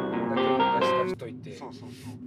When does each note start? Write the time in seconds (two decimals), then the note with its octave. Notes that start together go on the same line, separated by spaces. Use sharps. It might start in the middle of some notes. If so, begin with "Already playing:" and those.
Already playing: C2 F#4
0.13 A#2
0.36 C4 G4
0.59 C2 A#4
0.81 F#3 C5